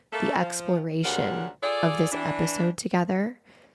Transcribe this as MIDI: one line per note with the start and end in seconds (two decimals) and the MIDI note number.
0.13 0.33 57
0.13 0.33 58
0.13 0.33 69
0.40 0.80 53
1.04 1.48 38
1.04 1.48 46
1.04 1.48 49
1.04 1.48 55
1.04 1.48 70
1.04 1.48 78
1.63 2.11 65
1.63 2.11 68
1.63 2.11 69
1.63 2.11 74
2.12 2.68 52
2.12 2.68 62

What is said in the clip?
the exploration of this episode together,